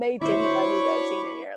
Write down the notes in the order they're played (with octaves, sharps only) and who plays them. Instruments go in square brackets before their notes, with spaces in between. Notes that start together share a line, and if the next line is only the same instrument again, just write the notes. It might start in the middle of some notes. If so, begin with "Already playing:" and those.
[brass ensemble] D4 F#4 C#5 [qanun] E4 C5 [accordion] B5 C#6 D6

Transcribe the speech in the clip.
they didn't let me go senior year.